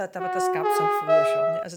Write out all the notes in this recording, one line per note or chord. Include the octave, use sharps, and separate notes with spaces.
F#4
G#4
E5